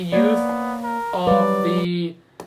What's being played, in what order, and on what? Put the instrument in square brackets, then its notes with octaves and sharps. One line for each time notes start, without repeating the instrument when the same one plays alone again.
[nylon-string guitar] A#3 C#5 D5 [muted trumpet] B3
[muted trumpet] A#4
[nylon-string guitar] F#3 [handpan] G3 B4 [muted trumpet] D5